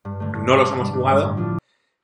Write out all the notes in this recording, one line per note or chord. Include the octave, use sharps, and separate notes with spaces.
G2
D3 A3
G2
A3
D3
G2
G3 D4
G2
G3 D4
A2
F3 D4 F4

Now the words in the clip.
no los hemos jugado,